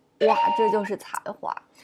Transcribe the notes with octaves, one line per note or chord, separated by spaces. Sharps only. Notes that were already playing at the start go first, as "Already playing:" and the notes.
D5
G#5
A#5